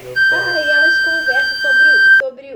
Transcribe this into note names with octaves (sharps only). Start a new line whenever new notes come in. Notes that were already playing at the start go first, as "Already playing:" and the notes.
G6
G6